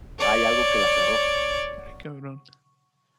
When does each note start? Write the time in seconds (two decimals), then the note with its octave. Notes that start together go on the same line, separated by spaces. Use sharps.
0.19 C#5 D5